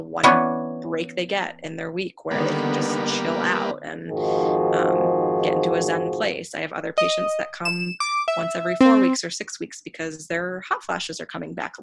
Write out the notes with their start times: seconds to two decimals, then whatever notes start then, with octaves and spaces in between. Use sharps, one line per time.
0.23 E3 B3 C#4 D4
2.31 D3 D#3 G3 A#3 B3 B4
4.09 F2 G#2 D#3 F3 F#4 G#4
6.98 D#5
7.65 E7
8.00 D6
8.28 E5
8.81 C4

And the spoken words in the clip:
one break they get in their week where they can just chill out and um, get into a zen place. I have other patients that come once every four weeks or six weeks because their hot flashes are coming back a